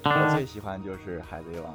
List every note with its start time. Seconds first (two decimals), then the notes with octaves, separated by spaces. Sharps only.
0.06 D3
0.11 D4
0.15 D#3